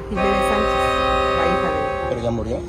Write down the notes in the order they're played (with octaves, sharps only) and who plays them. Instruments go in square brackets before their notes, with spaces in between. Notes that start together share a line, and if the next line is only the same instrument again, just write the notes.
[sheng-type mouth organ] C4 G4 C#5 [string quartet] D#5